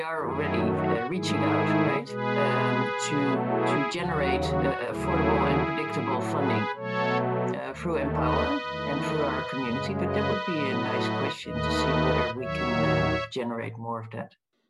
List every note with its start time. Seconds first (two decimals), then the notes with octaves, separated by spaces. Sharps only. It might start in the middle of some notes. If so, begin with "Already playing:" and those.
0.18 F#2 D#3 F#3 A3 E4 G#4
0.65 F#4
1.12 G#2 D#3 A3 E4 G#4
2.06 B2 G#3 G#4 B4
3.00 B2 F#3 A3
3.47 E4 G#4
3.94 D#2 C#3 F#3 F#4
4.40 F#4
4.88 D#2 C#3 F#3 A3 E4 G#4
5.82 A2 F#3 A3
6.29 G#4 B4
6.75 B2 F#3 A3 A4 C#5
7.69 D#2 D#3 A3
8.16 B4 D#5
8.63 E2 D#3 A3
9.57 F#2 C#3 G#3
10.04 B4 D#5
10.51 A2 F#3 A3
11.45 D#2 D#3 A3 B4 D#5
12.39 D#2 D#3 F#3 C#5 E5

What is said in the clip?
are already uh, reaching out, right, um, to to generate uh, affordable and predictable funding uh, through Empowa and through our community. But that would be a nice question to see whether we can uh, generate more of that.